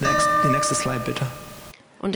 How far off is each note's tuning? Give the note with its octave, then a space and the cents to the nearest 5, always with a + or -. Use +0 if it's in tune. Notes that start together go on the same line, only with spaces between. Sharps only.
D#4 -20 D5 +25